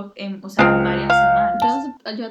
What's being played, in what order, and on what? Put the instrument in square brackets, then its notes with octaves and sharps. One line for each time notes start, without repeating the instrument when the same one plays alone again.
[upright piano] C#2 F6 [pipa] G#3 C4
[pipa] F5
[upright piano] A5